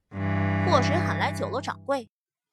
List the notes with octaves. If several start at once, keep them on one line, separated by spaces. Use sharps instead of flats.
G2 E3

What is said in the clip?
祸水喊来酒楼掌柜。